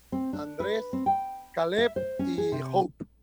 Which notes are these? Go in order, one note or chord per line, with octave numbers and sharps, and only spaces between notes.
C4
D4
B4
C4
G5
E5
C5
C#4
G#4
C3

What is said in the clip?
Andrés, Caleb y Hope,